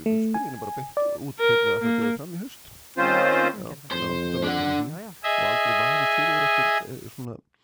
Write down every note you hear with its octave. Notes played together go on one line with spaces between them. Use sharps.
A3
G#5
D5
A#4
A#3
D#3 C4 C#4 F4 C5
F2 C5
D4 F#5
G#4 D#5 E5 G#5